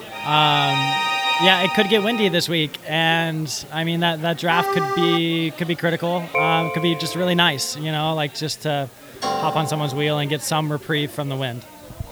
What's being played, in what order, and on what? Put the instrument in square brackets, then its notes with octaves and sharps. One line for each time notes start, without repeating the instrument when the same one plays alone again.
[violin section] G5 A#5 D#6
[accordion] G4
[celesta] A4 C5 F5 C6 C#7 D7
[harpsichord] D2 G2 C4 F5 A#5 C#6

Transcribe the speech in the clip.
um, yeah, it could get windy this week, and I mean that that draft could be could be critical. Um, could be just really nice, you know, like just to hop on someone's wheel and get some reprieve from the wind.